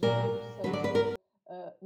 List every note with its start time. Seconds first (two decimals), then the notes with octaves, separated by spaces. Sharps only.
0.03 A#2 F#3 A#4
0.64 D3 F#3 B4
0.73 D5
0.84 B4
0.95 A#4